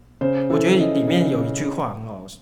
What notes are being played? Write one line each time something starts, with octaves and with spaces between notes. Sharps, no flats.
C#3 C5
E3 A4
C#3 D#5
C#3
C#3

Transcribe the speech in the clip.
我觉得里面有一句话哦，